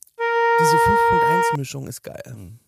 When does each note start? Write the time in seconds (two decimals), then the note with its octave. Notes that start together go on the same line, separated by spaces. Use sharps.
0.19 A#4